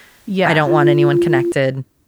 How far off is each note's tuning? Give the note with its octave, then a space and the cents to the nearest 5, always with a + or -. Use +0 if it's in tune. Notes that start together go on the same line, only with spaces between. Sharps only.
F4 -20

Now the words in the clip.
Yeah. I don't want anyone connected.